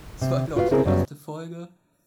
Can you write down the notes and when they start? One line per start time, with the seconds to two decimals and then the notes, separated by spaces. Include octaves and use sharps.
0.21 C3
0.56 F4 F#4 B4 D5 F5
0.71 C#3 C4 E4 G#4 A#4
0.86 F#2 C#3 F#3 G3 B3